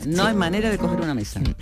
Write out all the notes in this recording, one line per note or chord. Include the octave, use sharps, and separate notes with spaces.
A#2 F#3 A#3 D#4 A#4
A#2 F#3 A#3 D#4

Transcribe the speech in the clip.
No hay manera de coger una mesa.